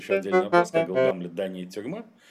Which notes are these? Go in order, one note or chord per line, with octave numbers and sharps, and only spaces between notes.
G3
F#3
F3
E3
C3